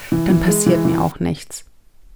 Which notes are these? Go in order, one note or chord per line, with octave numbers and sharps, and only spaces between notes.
E3
E3
G#3
E3
E3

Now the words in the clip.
dann passiert mir auch nichts.